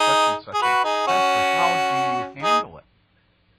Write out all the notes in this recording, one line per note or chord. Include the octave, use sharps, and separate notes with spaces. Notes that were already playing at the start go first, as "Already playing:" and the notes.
Already playing: D#4 G#4
G#4
F#4 B4
D#4 G#4
C#4 F#4
D#4 G#4